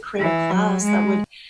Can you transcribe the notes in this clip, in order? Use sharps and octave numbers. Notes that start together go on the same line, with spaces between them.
E3
F#3
G#3